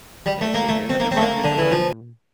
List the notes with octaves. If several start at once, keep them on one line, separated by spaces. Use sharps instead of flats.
G3
A3
A#3
A3
C4
A#3
C4
A3
A#3
D3
E3
F3